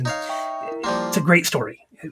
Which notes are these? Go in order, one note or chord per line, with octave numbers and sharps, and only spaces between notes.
D#4 C#5 F5
E5 G5 C#6
E4 A#4
F3 G3 A#3 C6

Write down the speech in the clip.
And it's a great story.